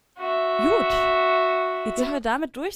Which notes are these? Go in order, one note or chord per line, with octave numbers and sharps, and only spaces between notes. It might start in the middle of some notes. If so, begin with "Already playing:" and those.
F#4 E5